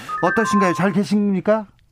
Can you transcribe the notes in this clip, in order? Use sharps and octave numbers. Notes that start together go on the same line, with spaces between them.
D#6
A6
G6
D6
C6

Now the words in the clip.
어떠신가요? 잘 계십니까?